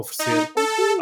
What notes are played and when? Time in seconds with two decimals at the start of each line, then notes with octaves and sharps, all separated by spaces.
0.19 D#4
0.57 A4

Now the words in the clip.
oferecer Uhul.